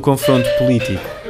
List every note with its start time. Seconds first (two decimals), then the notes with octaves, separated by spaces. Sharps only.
0.22 D5
0.34 C5
0.45 D5
0.79 C5